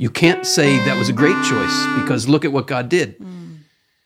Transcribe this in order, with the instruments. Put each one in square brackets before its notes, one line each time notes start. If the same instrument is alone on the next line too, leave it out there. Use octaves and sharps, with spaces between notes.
[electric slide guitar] F#4 F#5
[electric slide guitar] G3 C#5 [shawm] C5
[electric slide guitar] D3 C4 [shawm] D4